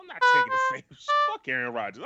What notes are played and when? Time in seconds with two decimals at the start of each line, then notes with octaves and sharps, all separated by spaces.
0.21 B4
0.50 C5
1.08 D5